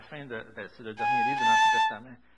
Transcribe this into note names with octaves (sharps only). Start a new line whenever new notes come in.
G#5
A5